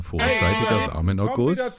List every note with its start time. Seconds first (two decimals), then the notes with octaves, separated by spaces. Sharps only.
0.19 A#3
0.26 A3